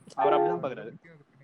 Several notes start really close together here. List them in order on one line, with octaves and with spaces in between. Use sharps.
G5 A5 G#4 F5 F4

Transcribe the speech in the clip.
அவர் அப்படிதான் பாக்குறாரு.